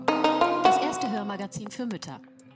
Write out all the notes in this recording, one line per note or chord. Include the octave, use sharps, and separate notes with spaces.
D#4
D#4
F4
F#4